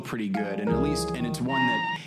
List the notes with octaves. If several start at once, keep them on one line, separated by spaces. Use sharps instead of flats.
F3 G3 F5 G#5
C#2 E3 F3 E4 G#4 A#4
D#3
C#4 A#5